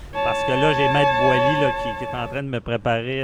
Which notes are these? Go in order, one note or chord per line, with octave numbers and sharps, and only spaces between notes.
C#5 A5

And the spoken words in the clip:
Parce que là, j'ai Maître Boily là, qui, qui est en train de me préparer